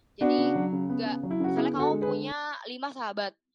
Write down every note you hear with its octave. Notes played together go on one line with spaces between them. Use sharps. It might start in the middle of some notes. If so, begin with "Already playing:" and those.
B3 D4 F#4
C#3
F#3
C#3
B3
C#3
F#3
E4
C#3 F#4
B3 E4 G#4
D3
F#4 A4
G#3
G#4 B4
D3